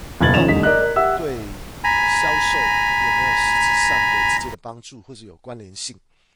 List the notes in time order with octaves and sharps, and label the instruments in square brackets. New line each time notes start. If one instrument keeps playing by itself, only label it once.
[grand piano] F#1 B2 A#3 G#6 A6 F#7
D#3 F3 C#4 F4 E7 F7
F1 C2 D3 D#4 B6
A#4 D5 D#5 F#6
A#4
G4 E5 F#5 E6
[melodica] G#5 A#5 B5